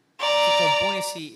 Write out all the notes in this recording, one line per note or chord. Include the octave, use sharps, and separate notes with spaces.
D5 A#5